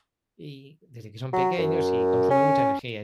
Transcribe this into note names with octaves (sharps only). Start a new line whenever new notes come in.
F#3
F#2
C#4